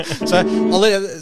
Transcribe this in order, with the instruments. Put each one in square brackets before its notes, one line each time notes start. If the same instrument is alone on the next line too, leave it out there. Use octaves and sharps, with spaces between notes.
[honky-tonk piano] A3 [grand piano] D#4 F#4
[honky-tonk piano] G4
[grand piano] D#4 F#4
[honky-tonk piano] A3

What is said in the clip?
så allerede,